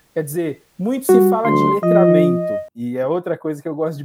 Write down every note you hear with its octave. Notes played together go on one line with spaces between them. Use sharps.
G3 F#4
D2 C6
F3 D#5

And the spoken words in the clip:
Quer dizer, muito se fala de letramento, e é outra coisa que eu gosto de